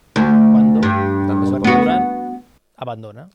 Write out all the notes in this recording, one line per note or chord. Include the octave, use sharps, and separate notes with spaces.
D2
G2
B3 F#4